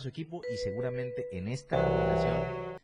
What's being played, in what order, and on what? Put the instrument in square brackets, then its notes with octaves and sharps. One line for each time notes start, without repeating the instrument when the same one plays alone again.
[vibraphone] B4
[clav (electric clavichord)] C2 [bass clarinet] E3 [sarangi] F#3 [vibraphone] F#4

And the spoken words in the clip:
su equipo y seguramente en esta combinación